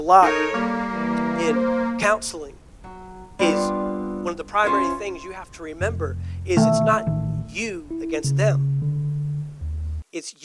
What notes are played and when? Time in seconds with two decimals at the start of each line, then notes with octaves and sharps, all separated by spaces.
0.22 D#4 A4 A#4 C#5
0.54 G3 A#3
0.93 E3
1.54 C5
2.84 F#3
3.39 G3 B3 C4 D4 F4
4.63 C#4 F4 C5 C#5 E5
5.81 F1
6.57 B2 D#3 E3 A3
7.06 A1 D#3
7.91 E4
8.24 C#3
8.82 D3
9.61 D#2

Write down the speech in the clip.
lot in counseling is one of the primary things you have to remember is it's not you against them. It's